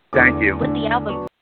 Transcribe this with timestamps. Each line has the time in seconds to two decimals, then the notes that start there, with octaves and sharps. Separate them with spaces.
0.13 E2 D3 A3 D4 D6
0.61 E2 D3 A3 D4
1.09 F#3 B3 D4 C#6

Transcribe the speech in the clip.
thank you with the album,